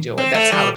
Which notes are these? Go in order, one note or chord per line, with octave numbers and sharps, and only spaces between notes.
C4
A3
G3